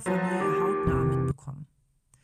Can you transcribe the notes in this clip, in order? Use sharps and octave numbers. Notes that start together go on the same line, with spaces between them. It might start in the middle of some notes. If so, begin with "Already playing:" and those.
F3 F#3
D#2 G4 D6
F2 C3 E3